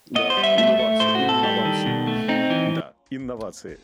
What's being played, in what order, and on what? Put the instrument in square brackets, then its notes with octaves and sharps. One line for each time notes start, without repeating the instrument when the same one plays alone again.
[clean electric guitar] B3 D#5
C5
G3
E5
A3 E5
A3
A2 C5
F#4
A2
A4
G3
D#3
B2
A3
C4 D#4
E3